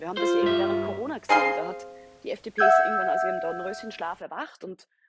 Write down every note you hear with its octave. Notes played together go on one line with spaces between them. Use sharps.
F4 C5
G2 E5
C4 G#4 F5 C6
E5 F#5 E6 G6 G#6